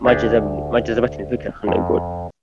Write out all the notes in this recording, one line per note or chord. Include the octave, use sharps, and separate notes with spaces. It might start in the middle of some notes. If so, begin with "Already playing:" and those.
D2 D4 G4 G#4
F2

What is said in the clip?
ما جذبني ما جذبتني الفكرة خلينا نقول.